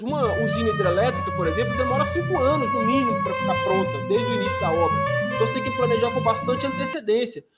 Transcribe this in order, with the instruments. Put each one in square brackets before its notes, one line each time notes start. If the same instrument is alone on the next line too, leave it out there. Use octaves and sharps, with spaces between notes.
[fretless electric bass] D3 F#3 A#3
[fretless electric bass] F2 [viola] D5
[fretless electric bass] D3 F3 A3
[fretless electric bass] F2 [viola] D#5
[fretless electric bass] D3 F3 A3
[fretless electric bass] F#2 [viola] D5
[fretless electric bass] D#3 F#3
[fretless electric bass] F#2 [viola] C#5
[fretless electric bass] D#3 F#3
[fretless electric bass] E2 [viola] D5
[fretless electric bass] B2 G3
[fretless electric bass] E2 [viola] C#5
[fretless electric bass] B2 G3
[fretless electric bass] F2 [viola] D5
[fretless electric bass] C3 E3 A3
[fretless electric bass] F2 [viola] C#5
[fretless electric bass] C3 E3 A3
G#2
E3 G3
G#2
E3 G3
[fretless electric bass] G#2 [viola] C5
[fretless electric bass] E3 G3 B3
G#2
E3 G3 B3
A#2
F#3 B3
[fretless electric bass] A#2 [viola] B4
[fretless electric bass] F#3 B3
[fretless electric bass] F#2 [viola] C5
[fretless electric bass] D#3 G#3
[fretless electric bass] F#2 [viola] C#5
[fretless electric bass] D#3 G#3
[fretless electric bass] B2 [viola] D5
[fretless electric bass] G#3 B3
[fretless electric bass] B2 [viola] C5
[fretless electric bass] G#3 B3
G#2
D#3 G#3
G#2
D#3 G#3
[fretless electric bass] G#2 [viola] C#5
[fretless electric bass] F3 A#3 D4
[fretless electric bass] G#2 [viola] C5
[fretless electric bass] F3 A#3 D4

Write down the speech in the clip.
Uma usina hidrelétrica, por exemplo, demora cinco anos, no mínimo, para ficar pronta, desde o início da obra. Então você tem que planejar com bastante antecedência.